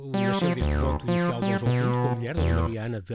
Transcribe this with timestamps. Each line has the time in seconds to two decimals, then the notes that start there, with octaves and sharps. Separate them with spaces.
0.14 G3
0.42 F3
0.61 D2
1.08 F3
1.42 G3
1.66 B2
2.37 E2